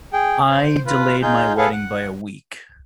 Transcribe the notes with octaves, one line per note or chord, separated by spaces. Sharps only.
G#4 G5
C5
F4 B4
D#4 F4 G#4 G6
G#4 A4 B4 F5 F#5
F#5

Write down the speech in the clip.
I delayed my wedding by a week